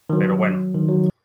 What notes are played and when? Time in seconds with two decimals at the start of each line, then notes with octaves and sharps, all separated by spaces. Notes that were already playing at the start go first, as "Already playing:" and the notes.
0.10 D#3
0.13 F#3
0.74 D#3
0.89 F#3